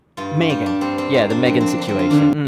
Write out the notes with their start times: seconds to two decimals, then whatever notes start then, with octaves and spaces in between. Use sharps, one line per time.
0.17 G2 F4
0.49 G3 G4
0.66 D4
0.81 G2 C4
0.98 C4
1.14 A#3 C4
1.30 D4
1.46 F2 C4
1.60 C4
1.68 D4
1.78 D3 D4
1.88 C4
1.99 F4
2.11 D4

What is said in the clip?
Megan. Yeah, the Megan situation.